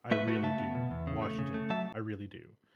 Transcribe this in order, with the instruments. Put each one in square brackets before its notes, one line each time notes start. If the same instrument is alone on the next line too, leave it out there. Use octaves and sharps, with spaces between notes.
[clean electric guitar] A3 B4 E5
A3 F#4 B4
C#3 E5 A5
B3
B2
E2
C#3
A3
C#3
A3
F#3 E5 A5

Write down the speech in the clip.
I really do. Washington, I really do.